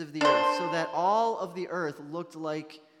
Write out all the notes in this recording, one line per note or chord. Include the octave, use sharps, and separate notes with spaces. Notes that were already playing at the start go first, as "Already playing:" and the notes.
D4 C5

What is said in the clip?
of the earth so that all of the earth looked like